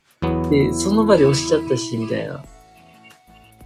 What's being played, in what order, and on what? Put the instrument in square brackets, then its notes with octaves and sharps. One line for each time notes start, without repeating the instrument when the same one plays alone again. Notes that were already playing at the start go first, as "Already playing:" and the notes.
[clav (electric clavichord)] E2 F#3 B3 [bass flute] E4